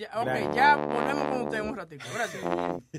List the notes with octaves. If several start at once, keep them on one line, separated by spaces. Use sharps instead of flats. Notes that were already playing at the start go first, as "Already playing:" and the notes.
D2
F2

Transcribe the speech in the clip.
Ya, ok, Gracias. ya volvemos con usted un ratito. Gracias.